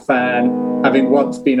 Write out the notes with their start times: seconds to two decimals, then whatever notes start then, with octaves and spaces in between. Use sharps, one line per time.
0.17 D#3 G#3 B3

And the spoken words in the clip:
fan, having once been